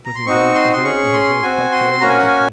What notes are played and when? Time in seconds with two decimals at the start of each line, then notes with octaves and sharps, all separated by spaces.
0.05 A#5
0.15 C6
0.26 C4 D#4 F#4 C#6
0.55 C6
0.73 C6
0.84 C#4 G#4 C#6
1.13 C6
1.42 C4 F#4 G#5
1.72 C6
2.01 A#3 C#4 F#4 A#5
2.09 G#5
2.18 F#5
2.27 G#5